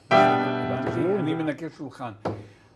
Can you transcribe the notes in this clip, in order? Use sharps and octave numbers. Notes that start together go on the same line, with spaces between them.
B2 G3 B3 D4 E5 G5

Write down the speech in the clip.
בסדר. הבנתי, אני מנקה שולחן.